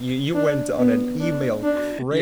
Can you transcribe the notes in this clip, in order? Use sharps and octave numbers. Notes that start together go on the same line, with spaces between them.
D4
B3
D4
D4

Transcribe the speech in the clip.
You you went on an email craze.